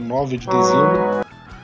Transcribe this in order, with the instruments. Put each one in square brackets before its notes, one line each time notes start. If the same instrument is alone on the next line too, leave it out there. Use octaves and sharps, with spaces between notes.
[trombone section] G#2 G#3 B3 F#4 B4 [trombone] F#3